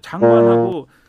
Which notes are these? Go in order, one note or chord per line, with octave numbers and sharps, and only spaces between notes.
A#2